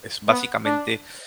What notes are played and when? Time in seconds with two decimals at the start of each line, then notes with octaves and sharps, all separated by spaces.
0.29 B3
0.65 D4